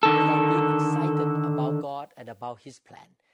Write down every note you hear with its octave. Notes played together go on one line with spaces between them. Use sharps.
D3 D#3 A4